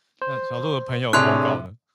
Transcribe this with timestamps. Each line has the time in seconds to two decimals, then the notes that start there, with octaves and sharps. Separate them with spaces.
0.22 C5
1.13 A2 C3 D4 G#4 C#5 C6 F#6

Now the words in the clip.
那小鹿的朋友投稿呢？